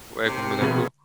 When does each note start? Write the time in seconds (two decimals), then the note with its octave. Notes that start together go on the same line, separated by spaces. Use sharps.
0.26 D#2 C3
0.62 B2 G#4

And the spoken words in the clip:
Ouais, contre Monaco.